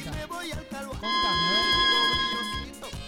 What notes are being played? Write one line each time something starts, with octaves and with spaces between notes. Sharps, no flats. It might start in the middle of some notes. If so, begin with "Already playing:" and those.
C6 G#6